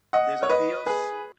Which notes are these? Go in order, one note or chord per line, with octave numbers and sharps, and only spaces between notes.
D#5 F#5
C#5
B4 D#5
G#4 B4